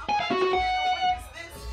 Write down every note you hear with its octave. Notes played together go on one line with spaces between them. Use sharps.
G#5
F5
F#4
F#4
F#5